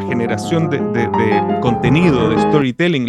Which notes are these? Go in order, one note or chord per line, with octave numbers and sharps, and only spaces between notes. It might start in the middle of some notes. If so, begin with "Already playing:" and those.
Already playing: G2
F3
G#2
G#2
F3
G#3
G2 G#5
G2 A#5
F3 G#5
G#3 F5
F1 G5
F1
D#2
D#3
G#3 G#5